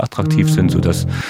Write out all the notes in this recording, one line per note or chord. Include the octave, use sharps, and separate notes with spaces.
D#3
F1